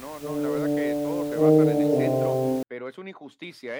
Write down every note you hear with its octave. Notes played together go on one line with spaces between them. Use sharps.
D3
D3
D#3
D3
C3